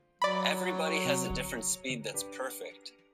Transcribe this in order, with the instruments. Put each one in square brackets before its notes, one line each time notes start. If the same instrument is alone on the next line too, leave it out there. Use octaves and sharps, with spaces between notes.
[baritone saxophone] F#3 [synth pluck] D5 B5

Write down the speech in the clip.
Everybody has a different speed that's perfect,